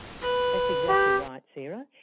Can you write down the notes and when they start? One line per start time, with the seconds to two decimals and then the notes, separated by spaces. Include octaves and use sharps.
0.22 B4
0.89 G4